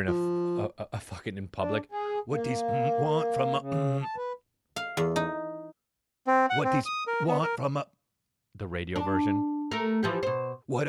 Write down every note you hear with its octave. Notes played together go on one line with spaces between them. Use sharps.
F3
D4
G#4
A#3
C#3
A5
B4
F5
E2
D#4
C4
F#5
C4
D#6
A#4
B3
A#4
D4
A3 A#4
E3 F3 G4
B2 C5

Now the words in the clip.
in a a, fucking in public. What does mm want from a mm? What does want from a the radio version? What